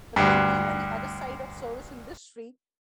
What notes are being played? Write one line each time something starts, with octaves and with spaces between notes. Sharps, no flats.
D2 G2